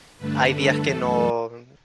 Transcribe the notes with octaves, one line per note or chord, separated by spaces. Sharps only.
G2 D3 A3 D4 B4
A4
F#2 E3 A3 A4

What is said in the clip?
hay días que no,